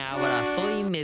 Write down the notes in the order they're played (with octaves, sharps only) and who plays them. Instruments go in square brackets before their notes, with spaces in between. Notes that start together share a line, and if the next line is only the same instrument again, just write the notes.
[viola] D4 F#4